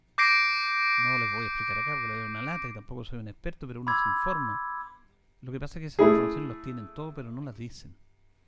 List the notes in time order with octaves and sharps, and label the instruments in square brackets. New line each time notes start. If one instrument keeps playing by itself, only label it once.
[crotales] D6 G6 A#6 C7 D7
[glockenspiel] B5 C6 D6 E6 G#6
[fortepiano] A3 E4 G#4